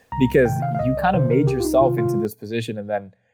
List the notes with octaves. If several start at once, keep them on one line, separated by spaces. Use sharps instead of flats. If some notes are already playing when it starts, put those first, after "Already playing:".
C2 A#5
C3 D#3 G5
F5
F5
C2 D#5
D5
C3 D#3 C5
A#4
C2 G4
F4
D#4
C3 D#3 F4
F4